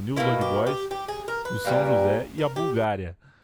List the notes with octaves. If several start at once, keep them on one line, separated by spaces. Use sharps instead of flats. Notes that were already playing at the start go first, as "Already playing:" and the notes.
B2 A#3 E4
G4
G4
G4
G#4
A#4
B4
A#2 G3 A#3
A#4
G4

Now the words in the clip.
News Old Boys, o São José e a Bulgária.